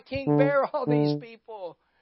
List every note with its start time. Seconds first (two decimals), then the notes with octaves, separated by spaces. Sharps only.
0.26 D3
0.87 D3